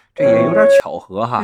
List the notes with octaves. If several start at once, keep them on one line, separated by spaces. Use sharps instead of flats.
A2 E3 C4 C#5